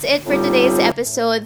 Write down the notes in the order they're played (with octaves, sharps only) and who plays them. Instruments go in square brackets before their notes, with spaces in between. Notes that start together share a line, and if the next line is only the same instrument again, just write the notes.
[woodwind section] A2 G3 C4 D#4 G4 [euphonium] F4